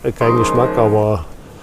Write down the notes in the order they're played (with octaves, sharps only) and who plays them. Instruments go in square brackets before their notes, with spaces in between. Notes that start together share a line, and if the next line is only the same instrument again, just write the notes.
[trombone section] C#3 F3 G#3 [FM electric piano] D#4 A#4 D#5 [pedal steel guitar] C6 D6